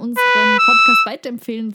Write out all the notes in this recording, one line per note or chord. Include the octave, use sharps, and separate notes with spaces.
B4
E6